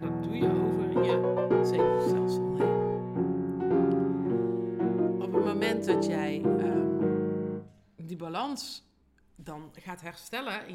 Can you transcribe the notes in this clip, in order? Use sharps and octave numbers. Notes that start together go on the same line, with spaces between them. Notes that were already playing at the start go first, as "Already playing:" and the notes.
Already playing: E2 B2 F#3
E2 B2 F#3
B2 F#3 A#4 C5
A#4 C5
B4 C#5
C5 D5
B2 F#3 G#4 A#4
A4 B4
B2 F#3
B2 F#3 G#4 A#4
F2 C#3 F#3
F#4
F2 C#3 F#3 F4 G4
A#2 F#3
A#2 F#3 E4 F#4
D#4 F4
G2 E3 G3 A4 B4
G#4 A#4
G2 E3 G3 G4 A4
G#2 D#3 F#3 F4 G4
F4
E4 F#4
G#2 D#3 F#3